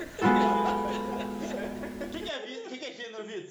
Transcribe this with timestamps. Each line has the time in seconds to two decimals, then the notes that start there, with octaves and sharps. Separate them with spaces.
0.21 G#3 B3 F4 F#4 A4